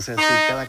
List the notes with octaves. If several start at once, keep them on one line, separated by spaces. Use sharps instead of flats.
D#4